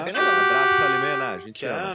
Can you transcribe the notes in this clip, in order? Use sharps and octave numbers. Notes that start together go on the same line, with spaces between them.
F#4 G4